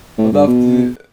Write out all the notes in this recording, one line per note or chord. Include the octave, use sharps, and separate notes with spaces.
A2
G2
B2